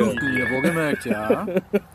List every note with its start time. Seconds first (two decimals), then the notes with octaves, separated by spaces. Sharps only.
0.17 G#6
0.27 A6
0.36 C#7
0.46 A6